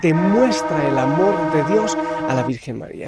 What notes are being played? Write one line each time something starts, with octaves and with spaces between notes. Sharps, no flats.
E3 D#4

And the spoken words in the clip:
demuestra el amor de Dios a la Virgen María.